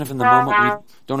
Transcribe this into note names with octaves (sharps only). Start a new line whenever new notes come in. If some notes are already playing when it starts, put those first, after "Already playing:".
B3
G#3